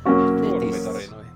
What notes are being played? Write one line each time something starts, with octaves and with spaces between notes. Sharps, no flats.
F#3 A#3 C#4 F#4